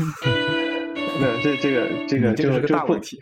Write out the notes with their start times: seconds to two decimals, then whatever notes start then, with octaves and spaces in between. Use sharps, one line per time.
0.21 E4 B4
0.34 D4
0.47 E4
0.96 D4 C#5
1.71 E4
1.89 D4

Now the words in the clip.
那这这个这个就就不